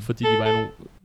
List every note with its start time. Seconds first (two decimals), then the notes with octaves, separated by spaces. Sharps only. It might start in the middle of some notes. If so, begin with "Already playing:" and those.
0.24 A4
0.45 A4